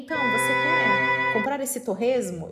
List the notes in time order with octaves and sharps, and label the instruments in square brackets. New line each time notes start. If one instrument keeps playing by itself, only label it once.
[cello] C3 B4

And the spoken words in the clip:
Então, você quer comprar esse torresmo?